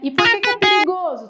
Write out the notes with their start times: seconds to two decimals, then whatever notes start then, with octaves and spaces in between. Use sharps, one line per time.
0.19 G#4
0.24 A#4
0.44 B4
0.63 G#4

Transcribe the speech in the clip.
E por que, que é perigoso?